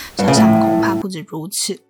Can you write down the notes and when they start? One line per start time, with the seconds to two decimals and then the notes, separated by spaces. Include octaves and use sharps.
0.19 G2
0.28 C#3
0.37 A2